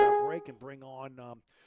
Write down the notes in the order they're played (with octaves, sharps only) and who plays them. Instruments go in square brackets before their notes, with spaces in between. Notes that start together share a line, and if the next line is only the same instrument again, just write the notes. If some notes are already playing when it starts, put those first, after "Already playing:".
Already playing: [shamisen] G#4